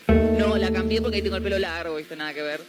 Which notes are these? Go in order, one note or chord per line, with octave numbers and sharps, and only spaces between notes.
D#2 A3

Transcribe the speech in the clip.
No, la cambié porque ahí tengo el pelo largo, ¿viste? Nada que ver.